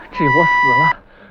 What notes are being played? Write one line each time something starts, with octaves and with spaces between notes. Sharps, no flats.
B5